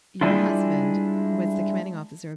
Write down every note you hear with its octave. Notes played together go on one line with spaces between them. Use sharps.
G3 G#3 D4 E4 F4